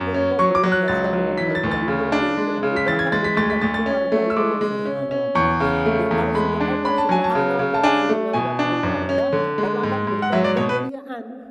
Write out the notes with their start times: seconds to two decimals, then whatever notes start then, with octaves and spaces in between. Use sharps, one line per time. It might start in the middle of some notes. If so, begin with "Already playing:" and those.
Already playing: F#2
0.14 C#4
0.39 F#3 C#6
0.55 D6
0.64 F#3
0.72 F#6
0.88 C#2 A6
1.13 F#3
1.38 E3 B6
1.55 A6
1.63 D2
1.71 A6
1.88 C#3
2.12 D4
2.37 G#3
2.63 C#3
2.76 B6
2.87 E3 A6
2.99 G#6
3.12 G#3 A6
3.24 B6
3.37 D2 A6
3.50 B6
3.61 D2 A6
3.74 A6
3.86 C#4
4.12 A3
4.30 E6
4.37 G#3 D6
4.61 G#3
4.85 C#4
5.11 C#4
5.35 E2 C#6
5.60 C#3
5.86 A3
6.11 E2
6.35 G#3 B5
6.60 D4
6.85 C#4 B5
6.98 A5
7.09 F#3 G#5
7.24 A5
7.35 C#3
7.59 C#3
7.74 A5
7.83 D4 G#5
8.09 A3
8.33 B2 G#5
8.59 D4
8.83 F#2
9.09 C#4
9.33 D3
9.58 G#3
9.83 G#2
10.07 G#2
10.22 F#5
10.32 F#3 E5
10.44 D5
10.57 B2 C#5
10.69 B4